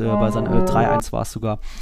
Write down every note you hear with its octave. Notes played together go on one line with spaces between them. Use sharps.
G#3
C3
F#3
C#3
D4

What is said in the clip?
Äh, bei seiner, äh, 3-1 war es sogar